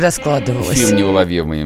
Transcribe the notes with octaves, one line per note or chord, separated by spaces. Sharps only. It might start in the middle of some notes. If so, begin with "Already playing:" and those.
C4 C#4
F2 E3 D4 B4 C5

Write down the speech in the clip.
раскладывалась. Фильм «Неуловимые